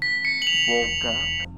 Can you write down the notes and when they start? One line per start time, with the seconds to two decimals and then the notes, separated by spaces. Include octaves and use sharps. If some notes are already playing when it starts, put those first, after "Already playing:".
0.02 B6
0.25 C#7
0.42 F#7
0.47 F7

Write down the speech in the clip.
boca,